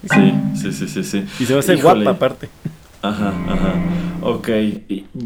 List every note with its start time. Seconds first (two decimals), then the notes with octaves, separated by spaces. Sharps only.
0.10 D3 D#3 G3 G#3 C4
3.13 F2 D3 E3 F3 G3